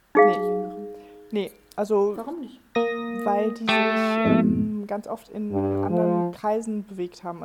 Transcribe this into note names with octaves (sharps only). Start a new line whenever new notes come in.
D#4 G#4 F5
A#3 D#6 A#6
A3 G4 A5
F2 G#2 B2
G2
F3